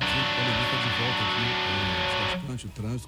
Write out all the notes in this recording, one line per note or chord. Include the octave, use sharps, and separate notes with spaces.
F#3 D4